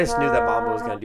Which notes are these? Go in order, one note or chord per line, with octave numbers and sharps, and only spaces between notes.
A#3